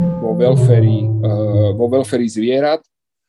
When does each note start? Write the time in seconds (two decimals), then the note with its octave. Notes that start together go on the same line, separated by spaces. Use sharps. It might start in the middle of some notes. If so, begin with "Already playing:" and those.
Already playing: F3
0.46 C#3
0.57 B2
0.69 A#2
0.80 A2
1.23 A2
1.53 G#2